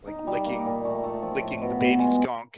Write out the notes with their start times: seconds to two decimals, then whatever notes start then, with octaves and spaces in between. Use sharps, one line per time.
0.07 D#4
0.27 G3
0.46 A#3
0.66 A#2
0.85 A3
1.04 A3
1.22 F3
1.41 A2
1.62 B2
1.81 B2
1.99 G#3